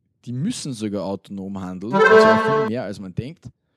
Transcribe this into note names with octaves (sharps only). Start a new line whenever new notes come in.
G3
A4
C5
A3